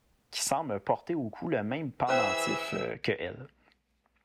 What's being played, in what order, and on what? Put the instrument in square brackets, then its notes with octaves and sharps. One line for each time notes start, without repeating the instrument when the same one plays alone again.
[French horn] E3 [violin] G#4 E5 [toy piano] B4 C5 G5 [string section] E6